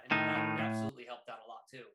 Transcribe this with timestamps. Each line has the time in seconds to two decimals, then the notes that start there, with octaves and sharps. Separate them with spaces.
0.11 A2 D#3 D#4
0.35 A2
0.59 A2